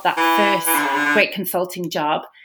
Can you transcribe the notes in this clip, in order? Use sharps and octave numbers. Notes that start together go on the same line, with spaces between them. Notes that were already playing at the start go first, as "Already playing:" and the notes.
E3
E3
D3
C#3
D3
D3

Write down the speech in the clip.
that first great consulting job.